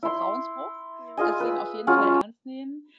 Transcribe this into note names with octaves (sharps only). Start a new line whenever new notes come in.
E4 C6
F4 G#4 D#5 G#5
B4 E6
F#3 G#3 C#4 F4